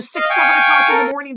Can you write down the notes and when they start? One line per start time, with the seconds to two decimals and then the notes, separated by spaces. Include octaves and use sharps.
0.15 D#5 F5
0.30 F5 G5 G#5 C#6
0.89 A4 A#4